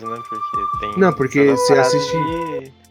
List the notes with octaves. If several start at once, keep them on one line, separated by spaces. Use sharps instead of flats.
D6
B4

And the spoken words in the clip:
né? Porque tem. Não, porque parada assiste- de-